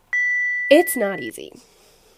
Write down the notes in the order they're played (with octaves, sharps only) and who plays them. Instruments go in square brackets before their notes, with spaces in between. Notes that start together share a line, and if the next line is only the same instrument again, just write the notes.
[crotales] B6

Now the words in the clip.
It's not easy.